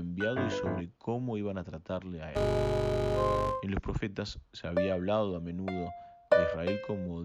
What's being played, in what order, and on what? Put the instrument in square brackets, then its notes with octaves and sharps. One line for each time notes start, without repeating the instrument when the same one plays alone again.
[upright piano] F#6
G1
B4
G1
[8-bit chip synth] G1 [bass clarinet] B2 [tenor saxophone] G#3
[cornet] C5
[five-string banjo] D5
F5
B4 D5 D#5
C5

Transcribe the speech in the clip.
enviado y sobre cómo iban a tratarle a él. En los profetas se había hablado a menudo de Israel como